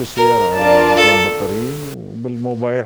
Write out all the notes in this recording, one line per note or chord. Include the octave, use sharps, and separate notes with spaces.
A#4
D4 F4 A#4 D5 A5
A4